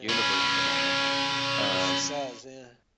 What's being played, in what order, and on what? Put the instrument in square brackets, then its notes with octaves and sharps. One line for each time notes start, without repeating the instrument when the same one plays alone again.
[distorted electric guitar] C#4 B4